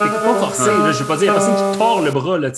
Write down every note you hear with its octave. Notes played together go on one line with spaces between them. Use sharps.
G#3
A3
A3
G3
G#3
G#3
G3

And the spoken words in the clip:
T'es pas forcé, Ouais. là, je veux pas dire, il n'y a personne qui tord le bras, là, tu